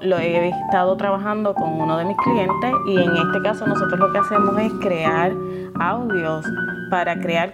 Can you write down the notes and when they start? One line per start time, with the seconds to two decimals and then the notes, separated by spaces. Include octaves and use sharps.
0.16 D2 D3 F#3
0.34 A5
0.52 G5
0.61 A5
0.69 G5
0.87 D2 C3 G3
1.56 A#1 A#2 G3 G5
1.80 A5
2.03 A5
2.19 C6
2.26 F#1 F#2 D#3 G3 A#5
2.49 C6
2.72 D6
2.96 F#2 D3 F#3 G6
3.07 F#6
3.18 D#6
3.29 F#6
3.65 D#2 D#3 F#3 G6
3.75 D#6
3.83 F#6
4.01 D6
4.18 D6
4.35 C2 A#2 F#3 D#6
5.05 F#2 D#3 F#3 D6
5.75 F#1 F#2 D3 F#3 D#6
6.10 F#6
6.44 A#1 A#2 F#3 G6
6.57 F#6
6.68 G6
7.15 F#1 F#2 F#3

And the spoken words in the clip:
lo he estado trabajando con uno de mis clientes y en este caso nosotros lo que hacemos es crear audios para crear